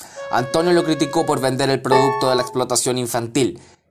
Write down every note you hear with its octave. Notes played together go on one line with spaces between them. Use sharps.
C#5
G#4 E5 G5 A5 C#6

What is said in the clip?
Antonio lo criticó por vender el producto de la explotación infantil,